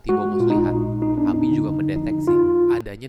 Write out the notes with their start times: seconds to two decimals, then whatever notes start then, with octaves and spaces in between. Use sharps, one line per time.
0.09 G#3 F#4
0.25 G#3
0.40 A#2 F4
0.50 D#4
0.56 A#1
0.71 A#2
0.87 A#2
1.02 A#1 D#4
1.18 B3 D4
1.34 F2 D#4
1.50 D3
1.65 F2
1.81 D3
1.96 F3 D#4
2.12 D3 D#4
2.27 F2 F4
2.43 F2